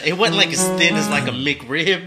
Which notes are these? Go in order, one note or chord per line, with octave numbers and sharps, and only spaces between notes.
E3
F#3
G#3